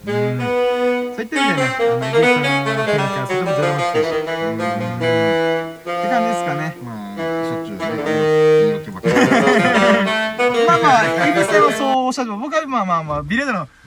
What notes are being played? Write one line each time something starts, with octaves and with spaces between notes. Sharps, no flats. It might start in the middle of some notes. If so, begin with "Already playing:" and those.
G#3
B3
C#4
C4
A#3
A3
A#3
B3
C#4
A3
A3
G#3
G3
F#3
G3
F3
F3
D#3
E3
D#3
E3
F3
F3
E3
F3
E3
E3
D#3
D3
D#3
A#2
B2
C3
C#3
F3
G3
A3
B3
B3
A#3
A#3
A3
E3
F3
G3
A3
G#3
A#3
A3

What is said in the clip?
うーん。そういった意味でね、あの、エビスさんの展開はとてもドラマチックでした。う。ん。って感じですかね。まあ、しょっちゅうね、言い訳言い訳ばっかりしてるしね。まあまあ、エビスさんはそうおっしゃっても、僕はまあまあまあ、ビリヤードの、